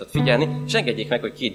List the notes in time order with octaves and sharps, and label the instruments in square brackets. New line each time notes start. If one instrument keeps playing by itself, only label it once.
[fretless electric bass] D3 B3